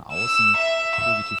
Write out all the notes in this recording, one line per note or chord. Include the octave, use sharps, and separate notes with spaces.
E6
E5
E6